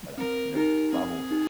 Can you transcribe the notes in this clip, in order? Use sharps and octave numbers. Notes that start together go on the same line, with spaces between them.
C4 A#4
D#4 G4 A#4
C4 G#4
D#4 G4